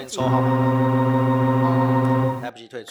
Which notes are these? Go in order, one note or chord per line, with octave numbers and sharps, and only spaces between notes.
B2 C4 A#5